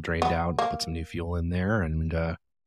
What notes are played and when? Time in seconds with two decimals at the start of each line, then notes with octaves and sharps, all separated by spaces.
0.22 B3
0.59 A#3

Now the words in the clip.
drained out and put some new fuel in there and uh